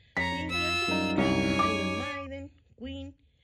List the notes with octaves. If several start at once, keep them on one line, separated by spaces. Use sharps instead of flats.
F2 C#5 A#5 B6
F4 E6
F#2 G3 D#4
C2 C#5 G#5
D6